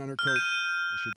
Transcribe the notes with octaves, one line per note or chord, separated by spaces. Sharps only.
F6
G6
D#7